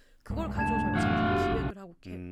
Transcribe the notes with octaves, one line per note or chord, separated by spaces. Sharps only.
C2 G#2
F1 A3 D4 A5 G#6 E7
F#2 A2 E3 F#4 F5 F#5 E6
G4
B1 C#3